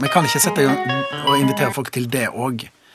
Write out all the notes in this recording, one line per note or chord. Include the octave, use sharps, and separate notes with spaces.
D#5
A#4
G#3
G#3
F#4
C#5
D3
B5
G#3
G3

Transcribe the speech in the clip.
Vi kan ikke sette i gang og invitere folk til det òg,